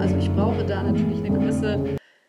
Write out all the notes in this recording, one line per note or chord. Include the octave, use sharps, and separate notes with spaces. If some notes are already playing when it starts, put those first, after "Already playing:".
Already playing: F#1 F#2 D3 G3
C#3 F3 A#3
A2 E3 G#3 B3
F1 F2 D3
C#3